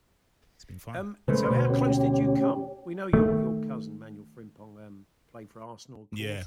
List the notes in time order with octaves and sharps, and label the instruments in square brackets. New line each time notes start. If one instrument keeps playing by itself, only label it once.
[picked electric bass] C#3 G#3 A3 [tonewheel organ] B4 C5
[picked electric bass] D2 B2
[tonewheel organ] C#4 G4
[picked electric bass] D#3 A3